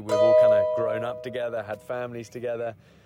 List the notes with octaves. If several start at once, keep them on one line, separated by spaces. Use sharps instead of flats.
B4 D#5